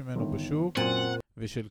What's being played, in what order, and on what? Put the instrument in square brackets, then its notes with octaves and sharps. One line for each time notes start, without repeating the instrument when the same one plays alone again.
[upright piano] G1 D#3
[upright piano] F#2 D#7 [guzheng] A#2 [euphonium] C4 [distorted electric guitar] F#5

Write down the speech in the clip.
ממנו בשוק ושל